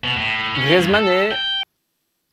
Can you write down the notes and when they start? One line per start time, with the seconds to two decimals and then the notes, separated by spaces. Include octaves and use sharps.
0.04 B2
0.17 A2
0.55 C#4
0.79 G2
0.94 A4
1.31 G5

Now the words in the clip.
Griezmann est